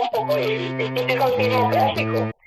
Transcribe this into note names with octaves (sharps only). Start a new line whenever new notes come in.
C3
A2
A2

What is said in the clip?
Un poco el, el típico autismo clásico.